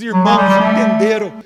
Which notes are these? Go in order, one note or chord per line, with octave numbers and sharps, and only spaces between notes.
F#3
G#3
G3
G3
A3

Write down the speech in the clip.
irmãos entenderam